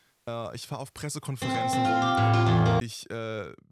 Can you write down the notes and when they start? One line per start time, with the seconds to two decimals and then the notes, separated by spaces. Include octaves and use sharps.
1.42 C4
1.54 C4
1.73 C4
1.85 F4
2.02 G4
2.17 A2
2.33 F4
2.46 E2
2.65 A#3